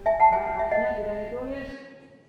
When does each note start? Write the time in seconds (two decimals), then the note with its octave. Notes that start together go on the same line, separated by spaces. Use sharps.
0.06 E5 G#5
0.20 F#5 A5
0.32 E5 G#5
0.46 F#5
0.59 E5
0.71 D#5 F#5